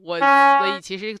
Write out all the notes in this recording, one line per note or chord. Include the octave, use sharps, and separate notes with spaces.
C#4